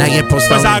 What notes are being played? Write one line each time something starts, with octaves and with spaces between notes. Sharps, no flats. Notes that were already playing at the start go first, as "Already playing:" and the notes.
Already playing: A#2
D#5
A#2 D#5